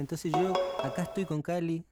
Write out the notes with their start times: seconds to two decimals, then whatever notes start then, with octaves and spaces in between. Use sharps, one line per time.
0.34 F#4
0.55 C#5
0.79 E5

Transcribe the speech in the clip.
Entonces yo acá estoy con Carly.